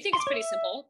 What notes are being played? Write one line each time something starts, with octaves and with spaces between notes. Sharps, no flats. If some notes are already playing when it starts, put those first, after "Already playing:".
C6
D6
C#5
E5